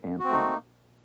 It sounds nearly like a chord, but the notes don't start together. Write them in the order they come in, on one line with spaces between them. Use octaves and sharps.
F#4 C4 A3 D#4 A#3